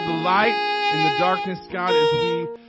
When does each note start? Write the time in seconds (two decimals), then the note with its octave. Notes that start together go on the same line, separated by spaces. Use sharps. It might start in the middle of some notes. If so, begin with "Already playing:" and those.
Already playing: G#4
0.40 G#4
1.88 A#4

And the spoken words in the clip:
the light in the darkness, God, as we